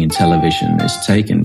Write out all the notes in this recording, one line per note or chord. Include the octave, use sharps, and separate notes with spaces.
A4
G4
F4 F5